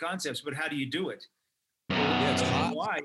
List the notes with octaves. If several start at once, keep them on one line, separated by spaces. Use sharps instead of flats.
F#2 B2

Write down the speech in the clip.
concepts, but how do you do it? Well, yeah, it's hard why,